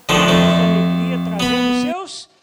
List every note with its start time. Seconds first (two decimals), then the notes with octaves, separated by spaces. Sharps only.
0.09 D3 D#3 F3 A3
0.28 F2 A3
1.40 B3 B5